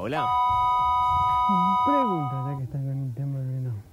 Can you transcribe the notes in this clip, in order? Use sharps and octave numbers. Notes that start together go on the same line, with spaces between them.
F#5 B5 D#6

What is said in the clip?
Hola. Pregunta, ya que están con el tema del vino.